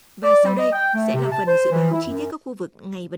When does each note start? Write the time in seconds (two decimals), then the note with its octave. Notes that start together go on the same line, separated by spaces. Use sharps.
0.24 D5
0.45 G3
0.59 D#5
0.73 G5
0.94 A3
1.14 C3
1.32 A5
1.48 C5
1.72 E3
1.92 E4
2.08 F#2